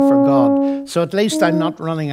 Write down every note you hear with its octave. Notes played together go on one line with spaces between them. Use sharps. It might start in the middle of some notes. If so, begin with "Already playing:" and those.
Already playing: C#4
D#4